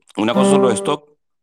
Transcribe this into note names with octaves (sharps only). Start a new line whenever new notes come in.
G3